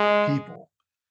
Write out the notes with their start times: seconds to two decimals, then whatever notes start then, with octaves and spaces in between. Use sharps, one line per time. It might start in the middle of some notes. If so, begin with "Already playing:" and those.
Already playing: G#3